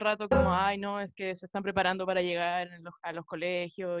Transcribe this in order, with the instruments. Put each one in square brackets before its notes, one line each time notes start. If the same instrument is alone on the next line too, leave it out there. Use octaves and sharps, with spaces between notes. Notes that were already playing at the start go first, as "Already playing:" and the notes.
[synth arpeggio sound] E2 F3 C#5 G#5 E6 F6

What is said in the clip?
rato como, ay, no, es que se están preparando para llegar los- a los colegios